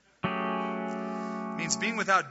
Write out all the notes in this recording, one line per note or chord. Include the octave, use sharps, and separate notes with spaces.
F#3 A3 C#4 G4 G#4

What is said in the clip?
It means being without